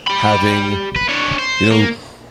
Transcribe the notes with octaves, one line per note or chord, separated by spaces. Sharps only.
G4 B5
B4
D4 C#5
C5
A#3